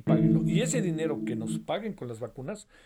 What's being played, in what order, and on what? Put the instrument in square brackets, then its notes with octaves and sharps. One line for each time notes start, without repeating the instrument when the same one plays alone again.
[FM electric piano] D#3 E3 A3 D#4 E4